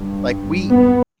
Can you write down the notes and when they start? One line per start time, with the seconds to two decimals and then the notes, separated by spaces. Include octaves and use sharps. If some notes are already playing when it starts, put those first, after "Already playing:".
Already playing: G2
0.69 B3